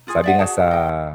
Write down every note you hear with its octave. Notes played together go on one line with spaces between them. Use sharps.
E4 F4 G#4 G#5
D5 E5 F#5
F#4 G#4 A5
D#5 G5